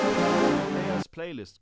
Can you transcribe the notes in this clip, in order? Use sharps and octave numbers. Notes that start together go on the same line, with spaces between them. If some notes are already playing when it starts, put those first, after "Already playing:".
Already playing: A#2 G3 G#3 C4 D4 G#4 C5
F3 F4
F2 D3 G3